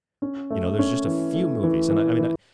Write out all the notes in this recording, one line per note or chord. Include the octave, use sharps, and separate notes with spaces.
C#4
A3
C#4
E3
A3
E3
E3
E3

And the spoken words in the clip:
You know, there's just a few movies, and I, I mean, I,